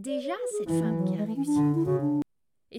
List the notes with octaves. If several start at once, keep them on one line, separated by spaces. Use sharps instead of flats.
D5
C#5
B4
G#4
E3 E4
A3
F#3
G#3
A3
C#4
D4
D3
E4
C#3 F#4
D4